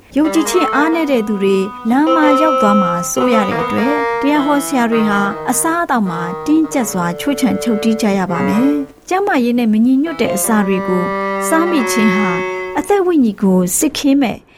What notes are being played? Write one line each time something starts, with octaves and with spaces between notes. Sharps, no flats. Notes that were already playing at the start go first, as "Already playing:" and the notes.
G3
G#3
A#3
A3
A#3
B3
C4
C4
C4
B3
C4
B3
A#3
B3
A#3
E3
D#3
D#3
E3
D#3
D#3
D#3
D#3
D3
C#3
D3
C3
C#3
D3
E3
F3
G3
G3
F#3